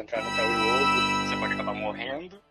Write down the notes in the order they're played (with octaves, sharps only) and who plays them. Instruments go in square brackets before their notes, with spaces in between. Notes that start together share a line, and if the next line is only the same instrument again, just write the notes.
[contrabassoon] G1 [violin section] G5 B5 E6